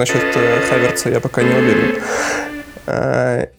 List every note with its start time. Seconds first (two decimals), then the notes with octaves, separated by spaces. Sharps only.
0.09 C#4 F4 A4 B4 D#5 A5
1.40 A3 B3 C#4 G#4 A4 C5
2.18 D4